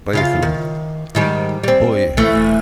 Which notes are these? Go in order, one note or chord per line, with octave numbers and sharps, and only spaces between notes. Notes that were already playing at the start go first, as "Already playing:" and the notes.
C#3 F4 F5
D#3
G#2 D#3 G3
G3 C4
E3 A3